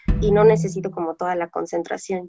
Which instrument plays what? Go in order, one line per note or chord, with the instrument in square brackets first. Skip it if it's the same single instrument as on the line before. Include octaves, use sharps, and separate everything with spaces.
[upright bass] E3